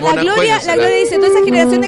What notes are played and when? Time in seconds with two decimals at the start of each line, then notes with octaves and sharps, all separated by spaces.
0.74 A#4
1.14 G4
1.47 B3